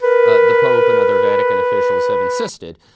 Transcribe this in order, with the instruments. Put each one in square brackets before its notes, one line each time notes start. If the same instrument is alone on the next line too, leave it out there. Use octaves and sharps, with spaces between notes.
[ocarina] A#4 [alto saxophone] B4